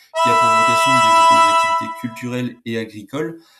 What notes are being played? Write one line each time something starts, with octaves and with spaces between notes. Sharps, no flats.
E5 B5